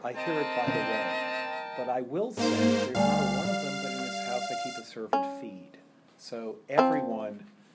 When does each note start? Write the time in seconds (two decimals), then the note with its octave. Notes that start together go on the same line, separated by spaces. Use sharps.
0.16 C4 A#4 D#5 G5 A5
2.37 G#2 A#3 C5
2.95 D2 G3 F5 G#5
3.45 G3
5.13 C#4
6.78 F3 C4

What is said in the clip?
I hear it by the way. But I will send, there's not a one of them, but in his house I keep a servant feed. So everyone